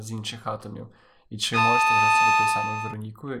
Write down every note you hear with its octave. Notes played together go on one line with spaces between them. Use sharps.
A5 D#6